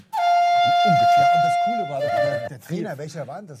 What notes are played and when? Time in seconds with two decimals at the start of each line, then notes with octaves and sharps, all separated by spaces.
0.13 A5
0.18 F5
1.99 D5
2.09 F5
2.17 D5
2.30 D5